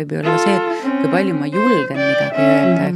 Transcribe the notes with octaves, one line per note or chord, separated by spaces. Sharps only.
F4 A4
C4 C#4
C5
D5 G5
C#4 E5